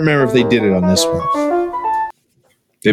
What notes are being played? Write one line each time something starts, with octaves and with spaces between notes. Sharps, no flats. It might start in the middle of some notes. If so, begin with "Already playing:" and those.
A3
D#2
D#3
D#4
E3
C#6
D4
F4
B5
A5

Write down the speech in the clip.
remember if they did it on this one. They